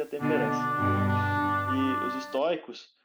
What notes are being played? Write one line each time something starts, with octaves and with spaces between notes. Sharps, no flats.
B2 D3 D4
D4
G2 B2
D4
G2
D4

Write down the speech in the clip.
e a temperança. E os estoicos,